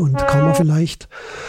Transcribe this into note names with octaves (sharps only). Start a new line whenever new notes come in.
C#4